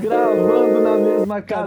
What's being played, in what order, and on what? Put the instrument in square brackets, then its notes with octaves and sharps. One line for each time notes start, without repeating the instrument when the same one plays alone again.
[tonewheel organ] D#4 F#4 A4 A#4 C5 D#5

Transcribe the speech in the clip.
Gravando na mesma casa.